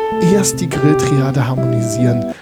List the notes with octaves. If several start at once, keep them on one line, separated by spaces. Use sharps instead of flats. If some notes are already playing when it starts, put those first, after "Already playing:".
Already playing: A4
A3
C3
C3
C3 G4
C3
B3
D4
G3 E4
G3
B3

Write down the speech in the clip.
erst die Grilltriade harmonisieren,